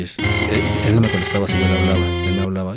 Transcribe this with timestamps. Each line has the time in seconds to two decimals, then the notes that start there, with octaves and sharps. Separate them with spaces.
0.19 E2 G#2 D#4 F4
0.54 D2 D#4
1.04 G4 G#4
1.49 F2 F#3 F#4
1.96 F4